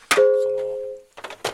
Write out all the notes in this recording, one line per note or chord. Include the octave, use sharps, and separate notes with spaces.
G#4 C5